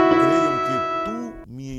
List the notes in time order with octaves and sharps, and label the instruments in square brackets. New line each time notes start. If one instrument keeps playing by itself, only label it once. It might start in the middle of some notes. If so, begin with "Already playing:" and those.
Already playing: [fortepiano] E4 F#4 [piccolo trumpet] E5
[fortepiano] E4